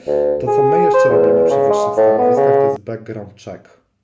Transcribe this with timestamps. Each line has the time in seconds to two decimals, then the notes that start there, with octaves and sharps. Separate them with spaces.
0.07 D2
0.47 G#4
0.94 C5
1.09 E2
1.51 C#3
1.70 G#3
1.97 A2
2.18 B3
2.37 C#3